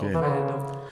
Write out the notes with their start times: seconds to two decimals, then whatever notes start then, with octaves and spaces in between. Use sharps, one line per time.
0.14 E3
0.22 D3
0.29 C#3